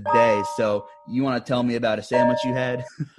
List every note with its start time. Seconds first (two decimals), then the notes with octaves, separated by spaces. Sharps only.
0.06 D5 A5 A#5 D#6
2.13 D5 D#5 A#5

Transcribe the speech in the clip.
day. So you want to tell me about a sandwich you had?